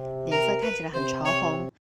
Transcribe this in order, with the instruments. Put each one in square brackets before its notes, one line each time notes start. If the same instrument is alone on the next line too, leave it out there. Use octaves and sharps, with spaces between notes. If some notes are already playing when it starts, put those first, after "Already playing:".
Already playing: [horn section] C3
[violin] A#4
B4
[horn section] C3 [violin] C5
[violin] C#5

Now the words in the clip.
脸色看起来很潮红，